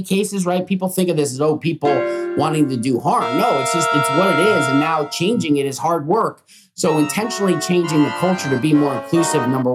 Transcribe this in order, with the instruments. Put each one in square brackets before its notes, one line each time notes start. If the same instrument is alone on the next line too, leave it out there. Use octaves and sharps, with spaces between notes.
[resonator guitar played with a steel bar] G3 [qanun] F4 C#5
[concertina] A#4 E5 F5
[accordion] C#3 A#5 E6
A3 F#4
F3 D4 B5 C6 F6
G2 C3 G3 G5 G6
A3 C4 C#4
G3 A3 A#3 D#4 F#4 D#5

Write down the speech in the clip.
cases right? People think of this as oh people wanting to do harm. No it's just it's what it is. And now changing it is hard work. So intentionally changing the culture to be more inclusive number